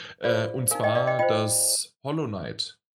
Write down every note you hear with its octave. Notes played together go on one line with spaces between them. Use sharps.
F4 G#4 C5 D5 F5
D#4 A#4 F5 G#5
D#5 G5
D5 F5
D#5 G5
F4 C5 D#5 G5